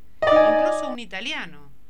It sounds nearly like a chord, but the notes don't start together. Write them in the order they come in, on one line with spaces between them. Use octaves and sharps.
D#5 D5 D#4 G#5